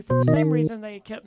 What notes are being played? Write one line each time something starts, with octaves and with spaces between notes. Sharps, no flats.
B2 C5
D#3 D#5
E5